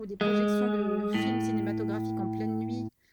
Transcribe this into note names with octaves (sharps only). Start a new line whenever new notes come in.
G#3
A2